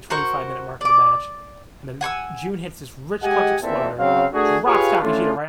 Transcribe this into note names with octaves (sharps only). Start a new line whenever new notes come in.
F#4 A#4 C5 C#6
D5 D6
F#5 G#5 C#6 E6
G#3 G4 D#5 F#5 G#5
E2 A#2 E3 C4 A4 E5
C#3 F#3 C4 F5
A3 D4 F#4 G#4
F4 G4 G#4 B4 C#5 F5
A3 C#4 D4 E4 F4